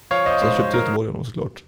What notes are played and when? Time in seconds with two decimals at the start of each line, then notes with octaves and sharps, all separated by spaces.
0.11 F3 C#5 F5
0.26 C5 D#5
0.41 G#2 C5
0.57 C5
0.74 A#4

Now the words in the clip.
Så jag köpte Göteborg honom såklart.